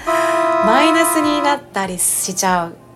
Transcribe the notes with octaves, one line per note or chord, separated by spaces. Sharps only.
E4 F4 E5 D#6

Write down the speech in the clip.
マイナスになったりしちゃう。